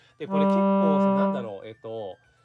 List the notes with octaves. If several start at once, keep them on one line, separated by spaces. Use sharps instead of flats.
G3